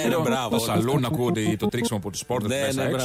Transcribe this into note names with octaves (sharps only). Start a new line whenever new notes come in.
A#3
A#3
A#3
F3
D#3
D#3
F3
F3
G#3
A#3